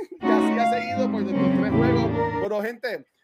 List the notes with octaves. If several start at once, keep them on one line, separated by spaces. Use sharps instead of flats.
A3 C#4 D#4 F4 F#4
F5
G#2 G3 C4
C#3 F#3 G#3 A#3 C4 C#4
E2 A2 C#3 A#3 E4 G4
D4 A#4